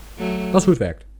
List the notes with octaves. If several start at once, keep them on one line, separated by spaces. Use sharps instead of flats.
F#3 A3